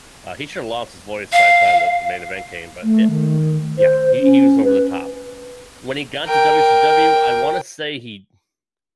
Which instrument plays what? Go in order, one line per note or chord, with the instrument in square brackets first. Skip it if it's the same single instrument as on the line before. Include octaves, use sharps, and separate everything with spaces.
[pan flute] F5
[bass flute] A3
D#3
C5
C#4
B4
[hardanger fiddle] A#4 G5